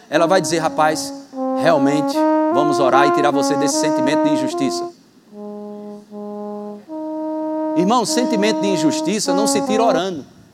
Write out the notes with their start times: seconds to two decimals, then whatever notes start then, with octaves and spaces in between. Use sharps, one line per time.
0.14 D#4
0.54 C#4
1.34 C4
1.73 C#4
2.13 D#4
2.52 F4
2.92 F4
3.32 C#4
3.72 D#4
4.11 D#4
4.51 F4
5.30 G#3
6.09 G#3
6.89 D#4
8.08 D#4
9.27 C#4
9.67 C4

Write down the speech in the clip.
ela vai dizer, rapaz, realmente vamos orar e tirar você desse sentimento de injustiça. Irmão, sentimento de injustiça não se tira orando,